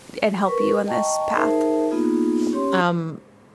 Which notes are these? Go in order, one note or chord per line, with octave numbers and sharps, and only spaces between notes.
A#4 B4 C#6
D#5 G5 A5 A#5 C#6
D#4 G#4 A#4 C5 E5 A5
A#3 B3 D#4 F4 G#4
C#4 G4 C#5 C6